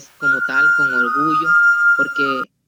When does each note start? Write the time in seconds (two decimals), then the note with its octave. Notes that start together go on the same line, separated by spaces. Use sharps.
0.22 F6
0.32 F#6
0.43 F#6
0.52 F6
0.89 F#6
0.96 F6
1.03 D#6
1.44 F6
2.26 D#6